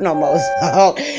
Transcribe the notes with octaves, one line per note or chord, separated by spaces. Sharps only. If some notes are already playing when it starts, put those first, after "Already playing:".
C#5 G5